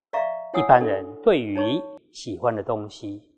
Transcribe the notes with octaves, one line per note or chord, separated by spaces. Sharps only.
D5 E5 F5 A#5 C#6
E4 C#5 F#5 G#5 D#6 E6
D4 A4
D#4 C#5 A5 C#6